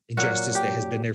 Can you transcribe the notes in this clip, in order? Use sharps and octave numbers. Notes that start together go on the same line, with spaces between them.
A#2 F#3 A#3 F#4
G4